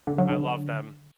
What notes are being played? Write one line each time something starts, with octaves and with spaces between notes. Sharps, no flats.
D3
F#3
D3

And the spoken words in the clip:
I love them.